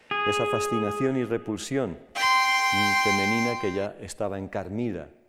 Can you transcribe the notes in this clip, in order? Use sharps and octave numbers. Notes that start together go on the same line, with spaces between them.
G#4
G5 C6